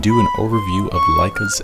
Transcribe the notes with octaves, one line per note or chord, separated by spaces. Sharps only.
B5
C6
C#6
F6